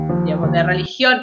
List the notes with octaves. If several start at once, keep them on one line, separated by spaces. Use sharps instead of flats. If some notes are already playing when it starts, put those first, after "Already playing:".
Already playing: D#2
F3
D#2